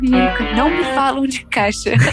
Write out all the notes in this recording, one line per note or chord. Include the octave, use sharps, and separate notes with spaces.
F#3
B4
D3
D4
D#3
C4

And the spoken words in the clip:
E ele fica, não me fala onde encaixa.